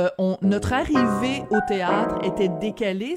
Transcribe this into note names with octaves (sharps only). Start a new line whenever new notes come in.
G#2
C2 G2 F#4 C5 D#5
F#5 G5
E3 F#3 A3 D#4 E4 C5